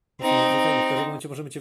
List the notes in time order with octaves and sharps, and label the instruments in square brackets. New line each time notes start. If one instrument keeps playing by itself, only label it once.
[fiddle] C4 D#4